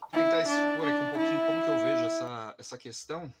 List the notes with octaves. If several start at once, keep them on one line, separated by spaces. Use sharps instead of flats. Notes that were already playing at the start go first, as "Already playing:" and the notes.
E4
D4
D4
E4